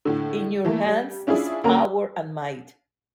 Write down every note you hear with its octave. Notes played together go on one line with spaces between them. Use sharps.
A2 D3
E3 A3 A#3
G3
C#4 D4 E4 F4 G#4
D2 A#3 C#4 A#4 A#5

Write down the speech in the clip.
In your hands is power and might.